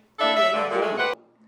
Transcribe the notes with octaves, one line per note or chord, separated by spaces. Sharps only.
C#3 D4 E4 A4 E5
E5
G2 D3
A#2
G#3 A3
G4 B4 C5 F#5